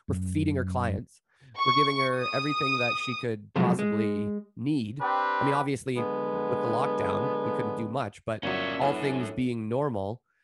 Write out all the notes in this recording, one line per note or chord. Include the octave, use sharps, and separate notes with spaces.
F#2
C#6
D#6
C3 F3 F#3 G#3 A3
G#3
C4 D4 G4 B4
D3 F#3 G#3 B3
G1 A#2 F#3 C#4 E4 C#5 E5
F#2 A2 B3 C#4 D4 E4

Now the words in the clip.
We're feeding her clients, we're giving her everything that she could possibly need. I mean, obviously, with the lockdown, we couldn't do much, but all things being normal,